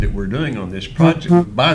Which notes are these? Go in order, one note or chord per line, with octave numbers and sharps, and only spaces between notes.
E3
F3